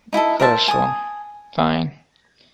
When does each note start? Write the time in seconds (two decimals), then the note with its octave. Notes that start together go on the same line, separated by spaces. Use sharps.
0.13 D#4 E4 G#4 A4
0.40 A#4 C5 E5 A5
0.68 G#5 D#6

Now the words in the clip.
Хорошо. Fine.